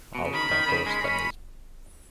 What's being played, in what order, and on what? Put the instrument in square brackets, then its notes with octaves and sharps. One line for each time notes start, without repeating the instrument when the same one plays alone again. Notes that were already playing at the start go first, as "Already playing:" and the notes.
[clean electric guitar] B2
C#3
[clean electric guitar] D#3 [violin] B5
[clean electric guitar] D#3
C#3
[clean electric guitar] G#3 [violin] B5
[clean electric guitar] C#4